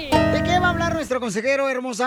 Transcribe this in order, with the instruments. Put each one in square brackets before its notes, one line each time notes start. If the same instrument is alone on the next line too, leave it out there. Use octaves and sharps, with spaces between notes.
[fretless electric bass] E2 G#2 C3 [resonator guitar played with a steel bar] D#4 E5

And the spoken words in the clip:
¿De qué va a hablar nuestro consejero, hermosa?